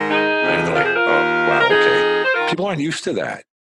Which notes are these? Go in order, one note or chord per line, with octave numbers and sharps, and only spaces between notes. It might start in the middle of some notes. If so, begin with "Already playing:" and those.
Already playing: G#2 D#3
D#4 G#4
F2 C3 F3
F4 A#4
G#4 C5
F4 A#4
D#2 D#3
C5
A#4
F2 F3 D#4 G#4
C5
D#3 F4 A#4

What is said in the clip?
and that's it and they're like oh wow okay people aren't used to that